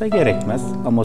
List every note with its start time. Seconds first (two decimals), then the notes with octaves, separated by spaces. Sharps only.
0.12 B2 E5
0.29 G3
0.46 B2
0.63 G3